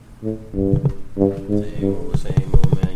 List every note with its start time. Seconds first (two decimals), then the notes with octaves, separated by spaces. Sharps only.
0.23 A2
0.54 G2
1.17 G2
1.49 G#2
1.81 G2